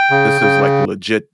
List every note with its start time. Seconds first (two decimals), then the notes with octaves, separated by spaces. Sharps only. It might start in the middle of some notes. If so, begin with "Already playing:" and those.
Already playing: G5
0.10 C#3
0.41 C#3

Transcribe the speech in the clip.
This is like legit.